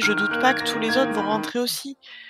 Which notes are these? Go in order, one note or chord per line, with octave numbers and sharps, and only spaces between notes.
D#3 F6
D#3 F6
A#3 F#6
D#3 G#6
A#3 A#6
D#3
A#3 G#6
D#3
D#3 B5
D#3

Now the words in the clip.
Je doute pas que tous les autres vont rentrer aussi.